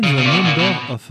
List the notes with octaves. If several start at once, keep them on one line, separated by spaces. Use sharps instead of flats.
C#3
C#3
A#2
B2
A#2
B2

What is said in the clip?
the members of